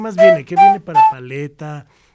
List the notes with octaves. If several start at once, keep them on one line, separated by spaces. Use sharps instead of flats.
E5
G5
A5